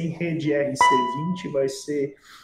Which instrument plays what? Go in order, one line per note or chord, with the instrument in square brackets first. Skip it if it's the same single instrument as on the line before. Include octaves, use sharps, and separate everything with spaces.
[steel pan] B5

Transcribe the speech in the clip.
em rede RC20, vai ser